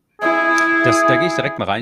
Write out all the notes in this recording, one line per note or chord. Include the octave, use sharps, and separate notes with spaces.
E4 G#4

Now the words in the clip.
Das, da gehe ich direkt mal rein.